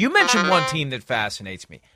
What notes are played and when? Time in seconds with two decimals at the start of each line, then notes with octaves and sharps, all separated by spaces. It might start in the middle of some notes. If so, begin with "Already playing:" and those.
0.20 F3
0.28 B3
0.36 F3
0.43 D#3
0.51 C4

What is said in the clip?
You mentioned one team that fascinates me